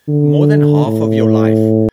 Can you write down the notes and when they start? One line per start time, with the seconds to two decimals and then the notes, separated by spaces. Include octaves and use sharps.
0.08 D3
0.86 A2